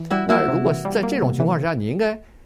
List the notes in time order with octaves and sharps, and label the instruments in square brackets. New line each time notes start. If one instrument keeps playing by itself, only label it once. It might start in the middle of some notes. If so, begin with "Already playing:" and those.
Already playing: [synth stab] E3
[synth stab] G3 [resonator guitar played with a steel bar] E4 F#4
[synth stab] A#3 [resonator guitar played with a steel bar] E4 F#4
[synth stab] C3
E3
G3
A#3
C3
E3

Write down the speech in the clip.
那如果在这种情况之下，你应该